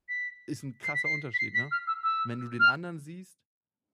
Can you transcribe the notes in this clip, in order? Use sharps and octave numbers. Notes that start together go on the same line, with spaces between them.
B6
C7
B6
C7
B6
C7
B6
F6
E6
E6
F6